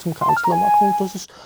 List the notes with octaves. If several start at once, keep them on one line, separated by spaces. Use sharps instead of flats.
C6
A5
F6
A#5
G#5